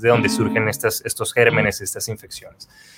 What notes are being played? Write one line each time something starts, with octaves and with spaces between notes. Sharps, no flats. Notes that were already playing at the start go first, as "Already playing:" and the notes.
C#3 A3 C4 D#4
D#3 A#3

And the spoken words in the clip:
de donde surgen estas, estos gérmenes, estas infecciones.